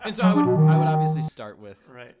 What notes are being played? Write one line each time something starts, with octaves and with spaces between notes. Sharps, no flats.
F#3
D4
B2
D#3